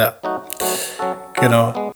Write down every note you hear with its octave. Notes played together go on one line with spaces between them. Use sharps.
F#3 A3 D#4 F#4
F#3 A3 D#4 F#4
F#3 C#4 F#4 A4
F#3 C#4 F#4 A4
G#3 B3